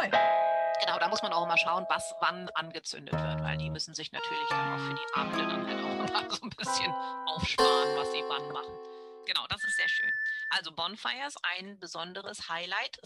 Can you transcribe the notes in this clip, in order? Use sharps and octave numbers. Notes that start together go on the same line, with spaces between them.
C5 D#5 E5 G#5
D#2
A#4 A#5
C#3 A5 D6
F3 G#3 C4
E4 D#6
A#3 F#4
C4 B4 G5 B5
C4 F#4 A4 C5 G5 C6
A6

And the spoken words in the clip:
Toll. Genau, da muss man auch immer schauen, was wann angezündet wird, weil die müssen sich natürlich dann auch für die Abende dann halt auch immer so ein bisschen aufsparen, was sie wann machen. Genau, das ist sehr schön. Also Bonfires, ein besonderes Highlight.